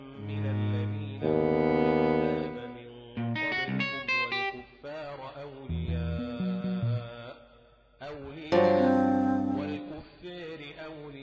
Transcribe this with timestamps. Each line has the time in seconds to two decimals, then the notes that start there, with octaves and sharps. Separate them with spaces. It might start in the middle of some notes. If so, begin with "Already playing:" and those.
0.18 G#2
1.22 D#2 B3
3.17 A#2
3.36 D#4
3.52 F#4
3.68 C2
3.80 C#5
4.08 C5
4.32 G4
5.69 E2
5.88 E2
6.18 B3
6.40 F#3
6.64 F#3
6.82 A#2
8.52 G2 F3 F#3
8.78 C4